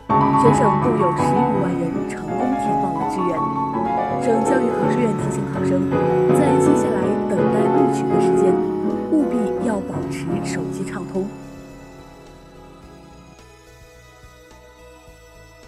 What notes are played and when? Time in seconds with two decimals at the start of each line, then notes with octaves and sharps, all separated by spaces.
0.09 D2 C#3 G#3 A5 C#6
0.21 B5 D6
0.33 A5 C#6
0.45 D2 D3 G#3 D4 G#5 B5
0.64 A5 C#6
0.82 D2 D3 F3 B5 D6
1.00 A5 C#6
1.18 D2 C#3 F3 B3 D4 G#5 B5
1.36 F#5 A5
1.55 F2 C#3 F3
1.91 B2 G#3 D4
2.27 B2 G#3 C#4 F5 G#5
2.40 D5 F#5
2.52 F5 G#5
2.63 C#3 G#3 D4 F5 G#5
2.96 B5
3.00 G#2 G#3 C#4 F#5 A5
3.18 A5 C#6
3.36 C#3 F3 A3 A5 C#6
3.55 A5 C#6
3.73 F#2 F3 A3 C#4 G#5 B5
3.85 F5 G#5
3.98 D5 F#5
4.09 C#3 F#3 B3 C#5 F5
4.21 F5 G#5
4.34 A4 C#5
4.45 A2 F3 B3 D4 F#4 A4
4.58 F4 G#4
4.70 G#4 B4
4.82 F2 D3 F#3 A3 A4 C#5
5.18 C#2 C#3 F#3
5.55 F#2 C#3 F#3
5.91 F2 D3 F#3 G#4 B4
6.10 F#4
6.28 F#2 D3 F3 B3 F4 G#4
6.46 F#4 A4
6.65 A2 G#3 B3 D4
7.01 B2 G#3 D4
7.37 C#3 F3 A3 C#4 G#4 B4
7.47 F#4
7.55 F4 G#4
7.65 F#4 A4
7.73 C#3 F#3 A3 F4 G#4
7.93 F#4
8.10 F2 C#3 F#3 A3 F4 G#4
8.23 F#4
8.34 F4 G#4
8.46 G#2 F3 G#3 F#4
8.83 A2 G#3 B3 D4
9.19 F2 F3 B3 F4
9.30 G#4
9.37 F#4
9.56 F#2 F3 B3 D4 F4
9.92 D2 C#3 F3
10.28 F2 C#3 G#3 D4 F4
10.47 F#4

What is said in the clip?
全省共有十余万人成功填报了志愿。省教育考试院提醒考生，在接下来等待录取的时间，务必要保持手机畅通。